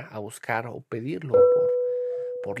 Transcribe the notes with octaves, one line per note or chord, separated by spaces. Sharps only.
B4